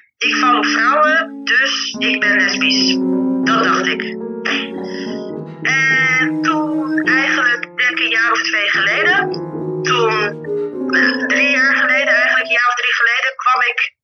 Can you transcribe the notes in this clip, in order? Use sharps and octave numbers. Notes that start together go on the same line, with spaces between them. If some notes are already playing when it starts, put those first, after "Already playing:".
A3 D4
C4
C#4
G#3 C4
G3 C4
G3 C4
G3
F#3
F#3
G3
F#3
E3
F#3
A3
A#3
A3 C#4
F#3
G3
G#3
D#3
E3
D#3
E3
D#4
F3
E4
E3 F4
G#4
E3
D#3
E3 F#4
F3
F4
D#3
E3 F#4
E3
A#3
D4 G#4
C4 F#4
C#4 G4
C4 F#4
B3 A4
C4 D5
D5
D#5
E5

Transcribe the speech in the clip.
ik val op vrouwen, dus ik ben lesbisch. Dat dacht ik. En toen eigenlijk, denk ik een jaar of twee geleden, toen, nou, drie jaar geleden eigenlijk, een jaar of drie geleden, kwam ik,